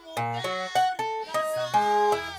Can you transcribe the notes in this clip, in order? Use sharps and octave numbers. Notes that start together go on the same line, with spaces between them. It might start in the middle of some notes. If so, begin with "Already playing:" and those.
A#2
F#3
F#5
A4
D#4
G#3
E4